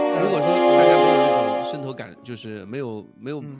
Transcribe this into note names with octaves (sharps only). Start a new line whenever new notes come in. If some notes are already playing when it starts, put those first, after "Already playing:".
Already playing: A#3 D4 F#4
C#5
C4 F4 G#4 D5